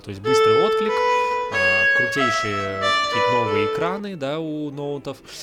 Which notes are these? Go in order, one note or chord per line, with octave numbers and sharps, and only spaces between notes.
A4
B4
C#5
E5
D5
B4
A4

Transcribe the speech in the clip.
То есть быстрый отклик, э, крутейшие какие-то новые экраны, да, у ноутов.